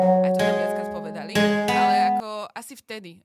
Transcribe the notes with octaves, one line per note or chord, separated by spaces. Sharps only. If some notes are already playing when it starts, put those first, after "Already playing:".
Already playing: F#3
G#3
G#3
B3